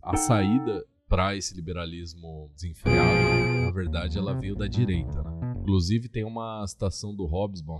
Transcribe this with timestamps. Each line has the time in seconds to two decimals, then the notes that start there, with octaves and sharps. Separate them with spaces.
0.13 D#4 A4 F#5 G5
2.86 A#1 F#2 B2 F3 G#4 D7
3.86 D#2
4.03 D#2
4.16 F#3
4.28 C3
4.39 G#1
4.56 A#1
4.74 G2
4.93 B1
5.07 D2
5.25 E2
5.42 B2
5.55 F#1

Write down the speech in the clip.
A saída para esse liberalismo desenfreado, na verdade, ela veio da direita, né? Inclusive tem uma citação do Hobsbawm.